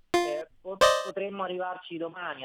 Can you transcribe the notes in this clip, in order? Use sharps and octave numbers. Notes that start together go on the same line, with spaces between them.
F4
C5 D5 D#5